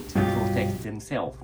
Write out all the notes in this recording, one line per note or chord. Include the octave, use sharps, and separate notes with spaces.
G2 B2 F#3 F4 G4